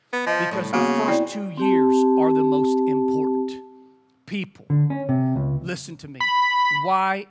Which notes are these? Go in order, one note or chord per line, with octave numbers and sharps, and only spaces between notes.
B3
F3 D#5
A2 G3
C#3 A#3 B3 F#4
C4 E4 D5
C4 G4 A5
D3
C#4
C3
C#2
B5